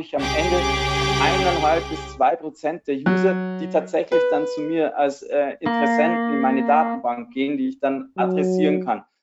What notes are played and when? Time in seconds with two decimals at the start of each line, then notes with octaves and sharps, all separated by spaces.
0.18 C2 C#3 G4 G#4 G5 D6
3.06 F#3
4.12 B4
5.66 A#3
8.17 F#3